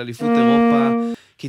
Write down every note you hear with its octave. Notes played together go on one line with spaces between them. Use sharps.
A#3